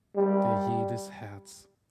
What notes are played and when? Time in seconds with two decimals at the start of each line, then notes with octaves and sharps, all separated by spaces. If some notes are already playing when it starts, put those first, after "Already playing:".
0.16 G3